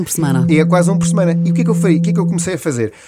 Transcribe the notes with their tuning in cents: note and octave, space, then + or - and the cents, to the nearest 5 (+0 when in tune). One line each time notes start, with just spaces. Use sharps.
E3 +45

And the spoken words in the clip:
um por semana. E é quase um por semana. E o que é que eu fui? O que é que eu comecei a fazer?